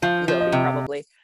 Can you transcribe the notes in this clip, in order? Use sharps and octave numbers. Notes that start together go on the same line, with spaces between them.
F3 F5
F3
D#5
C3